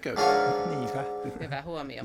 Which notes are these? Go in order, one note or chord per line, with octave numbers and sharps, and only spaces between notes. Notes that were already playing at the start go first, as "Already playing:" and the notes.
G#2 D3 F4 A#4 C#5